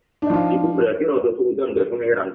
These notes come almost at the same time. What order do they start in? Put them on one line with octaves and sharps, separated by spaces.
D4 D#4 F3 F4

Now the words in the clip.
Itu berarti rada suudon dari pengiran.